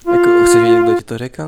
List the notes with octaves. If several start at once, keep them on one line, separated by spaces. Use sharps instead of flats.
F4